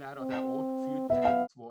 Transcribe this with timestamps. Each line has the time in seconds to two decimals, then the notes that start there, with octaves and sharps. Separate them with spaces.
0.18 C4
1.09 B3 E5
1.25 F5